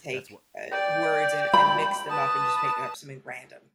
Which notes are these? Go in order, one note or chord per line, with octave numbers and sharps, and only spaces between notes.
D5 G5
B5
B4 A5 D#6